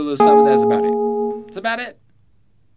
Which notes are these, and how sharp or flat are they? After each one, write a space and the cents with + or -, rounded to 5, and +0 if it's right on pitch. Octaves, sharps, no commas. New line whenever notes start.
A#3 -25 G#4 +0